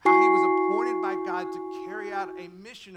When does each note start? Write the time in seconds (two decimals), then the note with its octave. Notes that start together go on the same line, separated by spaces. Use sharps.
0.05 E4 F#4 G#5 C#6 C7